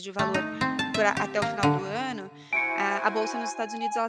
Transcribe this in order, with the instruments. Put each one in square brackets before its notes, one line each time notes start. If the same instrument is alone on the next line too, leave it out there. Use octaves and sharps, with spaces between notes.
[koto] A3
D#4
C4
A5
E5
G4
A#3
D3
[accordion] E4 F#4 C5 [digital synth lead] G#5 [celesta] C#7 D7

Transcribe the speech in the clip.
de valor pra até o final do ano, a a bolsa nos Estados Unidos, ela